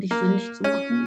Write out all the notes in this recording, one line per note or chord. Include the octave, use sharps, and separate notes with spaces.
A#3
C#4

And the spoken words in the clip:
dich sündig zu machen